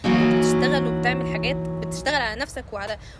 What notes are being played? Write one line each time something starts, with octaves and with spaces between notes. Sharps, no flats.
E3 F#3 A#3 D#4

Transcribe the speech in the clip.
أنت بتشتغل وبتعمل حاجات بتشتغل على نفسك وعلى